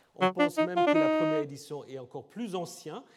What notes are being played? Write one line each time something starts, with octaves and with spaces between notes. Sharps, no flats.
F#3
D4
D#4
F4
D4
D#4